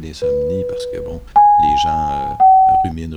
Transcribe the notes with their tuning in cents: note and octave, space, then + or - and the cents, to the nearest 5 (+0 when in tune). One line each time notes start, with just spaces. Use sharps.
B4 -5
G#5 -5
F#5 +45